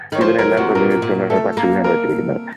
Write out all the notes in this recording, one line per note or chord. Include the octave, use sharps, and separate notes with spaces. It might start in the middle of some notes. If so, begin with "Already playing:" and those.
D#3 C#5
F3 C5
F#3 A#4
C3 F#4
A#2 A#4
A#2
A3 A4
A#3
A#4